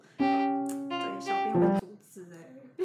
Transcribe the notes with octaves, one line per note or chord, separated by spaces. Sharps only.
C#4 G4
F4
G4
F3
G3